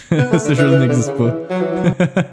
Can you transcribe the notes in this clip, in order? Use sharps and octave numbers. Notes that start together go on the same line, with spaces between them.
B3
A3
D3
E3
E3
D3
C#3
E3
F#3
E3
F#3